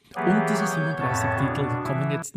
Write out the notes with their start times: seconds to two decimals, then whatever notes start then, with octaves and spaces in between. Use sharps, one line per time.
0.16 E3 F#3 A#3 B3 G4 G#4
0.59 C#5 G6
1.00 F2 A2 C#3 B3 C#5 A5
1.37 B2 D4
1.83 E3 E4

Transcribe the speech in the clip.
Und diese 37 Titel kommen jetzt